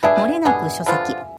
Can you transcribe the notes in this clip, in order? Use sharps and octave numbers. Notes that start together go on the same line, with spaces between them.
B2 B3 D4 G#4 E5
B2 B3 D4 G#4 G#5
D3 F3 B3 F4